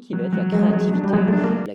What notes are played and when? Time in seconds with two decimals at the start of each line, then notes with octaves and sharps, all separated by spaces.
0.13 F#3
0.33 F#3
0.52 F#3 G#3
0.73 F#3
0.93 D4
1.04 G3
1.13 F#3 G#3
1.28 A3
1.33 D4
1.44 A#3